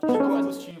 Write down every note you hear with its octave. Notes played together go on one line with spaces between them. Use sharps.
D#4
B3
A4
C#4